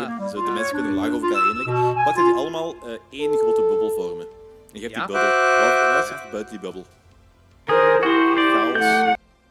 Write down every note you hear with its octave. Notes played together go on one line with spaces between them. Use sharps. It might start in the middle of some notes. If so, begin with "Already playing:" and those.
A#3
G3
F4
C#5
D4
F4
E6
B2
G#5
F4
A4
F#4 C5 E5 D6 F#6
D#3 G#4 A#4 C5
E4 F#4 G4 C5
C5 D5
A3 F#5 G6